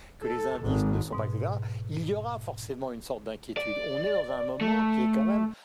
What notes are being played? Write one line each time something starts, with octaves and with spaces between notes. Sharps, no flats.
A4
G#1
G#2 B2
D5
A3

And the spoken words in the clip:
que les indices ne sont pas, etc., il y aura forcément une sorte d'inquiétude. On est dans un moment qui est quand même